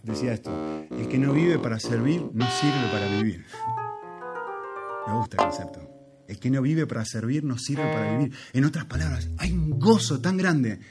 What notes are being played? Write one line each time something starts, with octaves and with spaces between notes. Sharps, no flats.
D2
D#2
B1
F1
A#1
G4 F#5
A4
G#4
F3
B3
A#4
G4
C5
D5
A#4
A5
C#3 D4 F4
D#3
E2
B1
A#2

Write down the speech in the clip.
decía esto, el que no vive para servir no sirve para vivir. Me gusta el concepto. El que no vive para servir no sirve para vivir. En otras palabras, hay un gozo tan grande